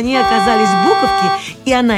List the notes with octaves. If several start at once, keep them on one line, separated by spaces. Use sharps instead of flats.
G4 C#6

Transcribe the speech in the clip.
ней оказались буковки, и она